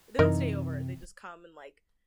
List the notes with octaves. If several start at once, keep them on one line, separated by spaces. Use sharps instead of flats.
F#2 C3 E3 D#4 A#4 D#5